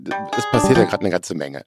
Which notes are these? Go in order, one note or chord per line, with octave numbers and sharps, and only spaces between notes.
G3
G#4
D4
G3
F3 G3